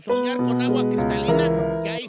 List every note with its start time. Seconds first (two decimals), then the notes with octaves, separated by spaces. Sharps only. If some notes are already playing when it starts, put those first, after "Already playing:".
0.09 B3 B4
0.39 B2
0.68 G#3
0.98 C#2
1.28 E3 A#4
1.59 E3